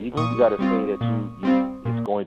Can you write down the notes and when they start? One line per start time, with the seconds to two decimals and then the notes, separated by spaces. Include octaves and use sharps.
0.17 A#2 C#6 D#6
0.59 G3 C4 F4
1.01 A#2
1.43 G3 C4 F4
1.85 A#2